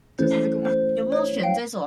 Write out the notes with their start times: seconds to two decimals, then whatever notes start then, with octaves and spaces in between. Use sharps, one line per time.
0.19 E3 A3 C#4 C5
0.65 C5
1.12 C#5
1.43 F5 G5